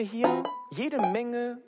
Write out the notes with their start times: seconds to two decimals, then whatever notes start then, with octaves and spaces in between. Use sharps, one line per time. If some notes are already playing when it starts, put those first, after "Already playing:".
0.24 E3 F4 F#4 A#5
0.45 B5
0.99 G5 G#5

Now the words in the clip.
hier jede Menge